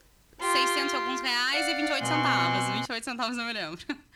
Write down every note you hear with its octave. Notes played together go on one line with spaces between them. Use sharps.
F4 G4 C6
D5 F5 F#5
B2 C4 G#5 C6 C#6 F#6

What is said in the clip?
600 e alguns reais e 28 centavos. 28 centavos não me lembro.